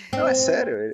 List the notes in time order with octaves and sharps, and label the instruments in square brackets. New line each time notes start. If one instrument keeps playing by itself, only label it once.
[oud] C4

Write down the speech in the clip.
Não, é sério.